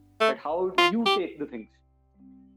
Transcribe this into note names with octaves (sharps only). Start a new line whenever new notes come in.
A3
F4
G4